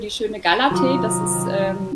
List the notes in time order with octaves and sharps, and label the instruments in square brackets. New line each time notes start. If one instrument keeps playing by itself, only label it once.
[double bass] C3 D#3 [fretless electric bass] F#3 [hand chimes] F4 A#5 D#6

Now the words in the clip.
die schöne Galatee. Das ist ähm,